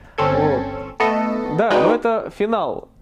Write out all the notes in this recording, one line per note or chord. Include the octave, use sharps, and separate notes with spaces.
G1 C4 C#4 A4 G#6
A3 B3 A4 D#5
G#3 D#4 F#4 B4 D5 G5